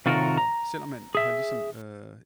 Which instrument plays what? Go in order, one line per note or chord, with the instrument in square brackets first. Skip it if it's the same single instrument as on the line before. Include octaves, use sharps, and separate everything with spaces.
[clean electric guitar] C3 D#3 F4 F#4 A4 A#4
A#5
G#4 E5